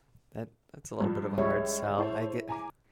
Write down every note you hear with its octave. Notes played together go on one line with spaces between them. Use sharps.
G2 F3
C#2 F3 G3 G#4 C#5 E5
E4 A4 C5 C#5
G#5 A#5 D6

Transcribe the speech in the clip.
that that's a little bit of a hard sell. I get.